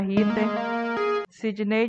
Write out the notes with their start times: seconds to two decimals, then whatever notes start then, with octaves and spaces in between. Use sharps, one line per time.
0.17 G#3
0.30 A#3
0.43 G#3
0.57 A#3
0.97 G#4